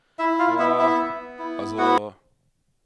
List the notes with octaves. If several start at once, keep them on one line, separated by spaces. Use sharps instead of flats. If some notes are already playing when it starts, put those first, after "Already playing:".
E4 E5
F4 F5
B3 E4 E5
E4 E5
B3
E4
B3 F#4 F#5